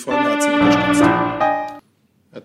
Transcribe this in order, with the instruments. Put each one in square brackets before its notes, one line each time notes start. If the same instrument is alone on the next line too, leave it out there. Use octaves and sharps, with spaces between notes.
[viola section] D4 [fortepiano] A5
[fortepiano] B1 G#2
A#1 E3 F3
D#5 G5 G#5